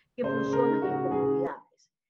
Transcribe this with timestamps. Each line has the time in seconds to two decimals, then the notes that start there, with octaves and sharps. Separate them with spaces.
0.23 C#3 C5
0.46 C#3
0.53 A#4
0.67 D#4
0.82 F#4
0.89 C#3
1.11 C#3 G#4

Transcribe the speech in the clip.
que funcionan en comunidades.